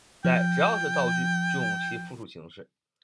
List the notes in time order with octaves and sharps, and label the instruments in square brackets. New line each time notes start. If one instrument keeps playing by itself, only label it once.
[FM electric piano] F3 [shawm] G5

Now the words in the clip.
在只要是造句就用其复数形式。